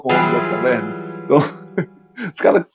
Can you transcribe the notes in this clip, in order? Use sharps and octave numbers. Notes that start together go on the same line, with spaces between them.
E3 F#3 G3 F4 G#4